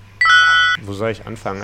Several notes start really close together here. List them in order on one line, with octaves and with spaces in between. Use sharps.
B6 E6 F#6